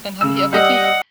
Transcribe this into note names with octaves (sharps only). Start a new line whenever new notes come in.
C#3 E6
G3 D#5 F#5 D#6